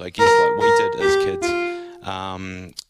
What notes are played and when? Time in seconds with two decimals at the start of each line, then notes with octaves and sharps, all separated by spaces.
0.19 A#4
0.61 A#4
1.01 G4
1.42 F4